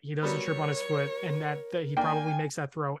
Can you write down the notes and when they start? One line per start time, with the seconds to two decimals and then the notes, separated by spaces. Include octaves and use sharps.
0.23 F#3 G3 B3 A#4 C#5
1.97 A#3 D4 G5 G#5